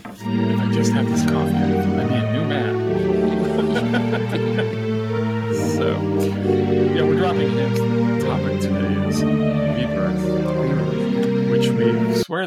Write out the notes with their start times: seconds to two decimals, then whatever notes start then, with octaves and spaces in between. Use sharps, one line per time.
0.16 A2 G3 A#3 A#5
0.61 A#5
1.05 F#2 D#3 G3 A#3 G5
1.49 F#5
1.93 A2 A3 D#5
2.38 F#4
2.82 D#2 D#3 F#3 A3 G4
3.70 A#2 G3 A#3 A4
4.60 A2 A3
5.04 A#4
5.48 G2 D#3 G3 A#3 A#4
6.36 G2 D3 G3 A#3 F#4
6.80 G4
7.25 A#2 G3 A#3 A#4
8.14 F#2 D3 G3 C5
8.58 D5
9.02 D#2 D3 A3 D#5
9.47 D5
9.91 D#2 D#3 F#3
10.35 C5
10.79 C3 G3 A#3 A#4
11.68 A#2 F#3 A3 A#4